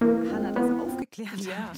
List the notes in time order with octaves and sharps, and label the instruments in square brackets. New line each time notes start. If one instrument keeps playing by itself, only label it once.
[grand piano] E3 [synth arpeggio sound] A#3
[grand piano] G#3 C4 F4
[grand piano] E3 [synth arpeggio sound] B3
[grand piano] C4 F4